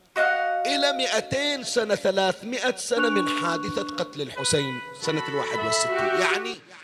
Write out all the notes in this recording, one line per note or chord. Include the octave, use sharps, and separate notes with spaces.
F#4 D#5 F5 F#5
D4 B4 C#6 F#6 F7
B4
F#4 A4 B5
E5
F#4 G4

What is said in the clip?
إلى مئتين سنة ثلاثمائة سنة من حادثة قتل الحسين سنة الواحد والستين يعني